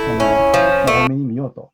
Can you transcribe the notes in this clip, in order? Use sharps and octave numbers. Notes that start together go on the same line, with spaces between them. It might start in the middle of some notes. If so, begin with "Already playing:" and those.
Already playing: A3 E4
C#4
F3
A3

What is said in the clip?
あの、まあ、多めに見ようと。